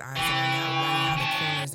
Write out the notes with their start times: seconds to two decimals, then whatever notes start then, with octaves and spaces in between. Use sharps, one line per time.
0.16 E3 G5 C#6
1.18 C#4 A5